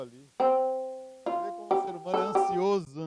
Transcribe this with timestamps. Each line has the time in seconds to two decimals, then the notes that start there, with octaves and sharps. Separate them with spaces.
0.40 C4
1.26 F4
1.71 G4
2.14 A4
2.35 G4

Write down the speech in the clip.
ali. Você vê como o ser humano é ansioso,